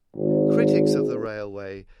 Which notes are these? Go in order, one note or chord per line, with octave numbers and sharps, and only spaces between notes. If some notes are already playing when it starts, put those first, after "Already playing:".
G#1